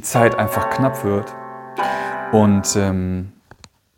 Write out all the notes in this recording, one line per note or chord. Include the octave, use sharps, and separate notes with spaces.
B2 C#5
C3 A3
C3 G3 B3 G4 G#5 B5